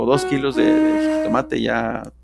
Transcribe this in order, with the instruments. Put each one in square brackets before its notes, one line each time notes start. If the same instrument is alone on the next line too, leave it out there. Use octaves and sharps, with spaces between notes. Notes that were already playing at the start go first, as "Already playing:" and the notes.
[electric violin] F#4
[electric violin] D#4 [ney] D#5